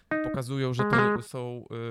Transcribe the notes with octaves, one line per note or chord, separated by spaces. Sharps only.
D#4
G#3
A#3
G#3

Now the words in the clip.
pokazują, że to są,